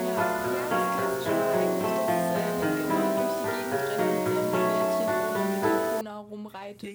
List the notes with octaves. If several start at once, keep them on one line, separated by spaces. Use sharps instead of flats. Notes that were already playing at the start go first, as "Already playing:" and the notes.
Already playing: F#3 A3
B3 D4 F4
B2
F#3 A#3 C#4
C3
E3 G#3 C4
F#3
A3 C4
F3
G#3 C4
D#3
G3 C4 E4
B3
D4 G4 A#4
C#3
F#3 A#3 D#4
B2
F#3 A3 C#4
A3
D4 F#4
G3
B3 E4 A4